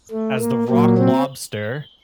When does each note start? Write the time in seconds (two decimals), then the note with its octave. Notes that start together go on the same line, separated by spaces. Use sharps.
0.11 A3
0.39 A#3
0.68 A#2 F#3 A#3
0.98 C4